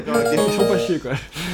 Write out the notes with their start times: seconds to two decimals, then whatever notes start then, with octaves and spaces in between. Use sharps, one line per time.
0.14 A#2 F5
0.25 F5
0.37 G#3 D#4 C#5
0.48 D#5
0.60 A#2 D#5